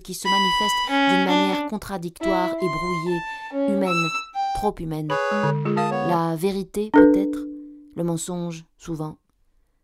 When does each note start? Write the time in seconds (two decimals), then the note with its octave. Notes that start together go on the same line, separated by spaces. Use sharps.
0.25 B5
0.90 C#4
1.29 D4
2.21 E4
2.60 C6
3.08 A5
3.53 C#4
3.87 E6
4.34 G5
5.10 G#4 B4 C#5 B5
5.31 G#3
5.43 D3
5.65 G#3 F4 G#4
5.77 A#4 F5 A5 D#6
5.91 B3 C#5
6.94 D4 A4 B4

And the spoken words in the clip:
qui se manifeste d'une manière contradictoire et brouillée, humaine, trop humaine. La vérité, peut-être, le mensonge, souvent?